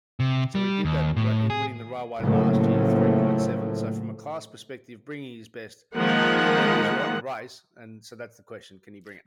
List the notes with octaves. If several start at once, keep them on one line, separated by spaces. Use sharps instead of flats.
C3
G3
D#2
A2
G#4
A2 C#3 F3 F#3 A3 A#3
D#3 F3 G#3 A#3 F#5